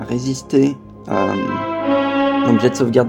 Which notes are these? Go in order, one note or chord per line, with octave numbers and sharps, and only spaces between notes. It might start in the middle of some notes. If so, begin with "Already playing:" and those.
C5
E4
C#4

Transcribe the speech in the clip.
résister euh, donc jet de sauvegarde